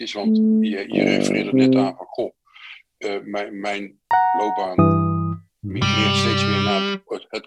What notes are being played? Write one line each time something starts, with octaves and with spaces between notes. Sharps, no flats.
A3
G1
C3
F#5 A#5
G2 E3 D#6
G2 C3 G3 G#3